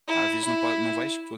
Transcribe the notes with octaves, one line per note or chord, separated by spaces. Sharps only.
E4
E4